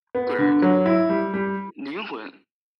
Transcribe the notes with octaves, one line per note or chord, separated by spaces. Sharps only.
B3
D3
F#3
E4
G3
G3